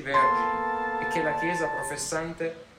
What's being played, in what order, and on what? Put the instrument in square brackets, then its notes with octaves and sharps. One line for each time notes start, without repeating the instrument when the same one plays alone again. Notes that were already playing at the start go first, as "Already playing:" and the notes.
[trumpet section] A#3 B3 A4 [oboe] A5 [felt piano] C6